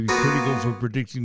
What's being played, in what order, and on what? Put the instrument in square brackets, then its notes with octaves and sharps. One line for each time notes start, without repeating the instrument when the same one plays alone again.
[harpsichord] A#3 B3 F4 F#4 G#4 A#4